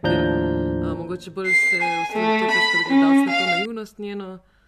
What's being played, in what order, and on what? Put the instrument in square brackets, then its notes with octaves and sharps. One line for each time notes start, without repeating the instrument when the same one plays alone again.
[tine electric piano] D#2 A2 F3 D4 A#5 G6
[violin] C7
G#5
A3
B5
C#4
F5